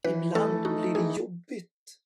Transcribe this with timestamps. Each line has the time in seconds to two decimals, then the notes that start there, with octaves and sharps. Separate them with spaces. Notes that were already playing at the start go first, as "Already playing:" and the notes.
0.05 E3 B4
0.35 A3 A4
0.65 D#4 F#4
0.95 E3 G#4